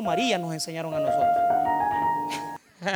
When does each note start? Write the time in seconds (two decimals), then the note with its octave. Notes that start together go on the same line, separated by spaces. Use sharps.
0.05 F5
0.92 D#5
1.07 F5
1.21 F5
1.36 F5
1.50 F#5
1.65 A#5
1.80 G#5
1.91 A#5
2.02 A#5